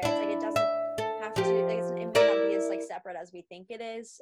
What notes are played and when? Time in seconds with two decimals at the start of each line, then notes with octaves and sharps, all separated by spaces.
0.02 D4 E4
0.56 E5
0.98 A4
1.36 F3 G4
2.15 E4 A#4 D5